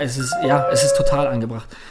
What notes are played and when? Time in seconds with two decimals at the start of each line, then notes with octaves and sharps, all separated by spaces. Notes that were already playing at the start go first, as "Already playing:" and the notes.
0.20 F6
0.32 F5
0.44 C5
0.56 E6
0.68 C#5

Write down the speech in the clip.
Es ist, ja, es ist total angebracht.